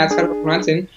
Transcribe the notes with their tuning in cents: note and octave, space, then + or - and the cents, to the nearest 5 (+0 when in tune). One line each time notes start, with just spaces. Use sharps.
D4 +20 G#4 +0